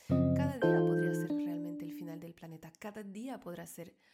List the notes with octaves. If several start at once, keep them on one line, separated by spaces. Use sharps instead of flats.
F#2 C#3 F3 C4 D#5
E3 D#4 F4 A4 C5 G6
D4